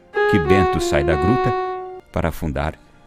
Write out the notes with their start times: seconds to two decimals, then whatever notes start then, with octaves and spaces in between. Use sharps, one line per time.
0.14 G#4
0.47 F#4
0.79 F4
1.11 F#4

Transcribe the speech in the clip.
que Bento sai da gruta para fundar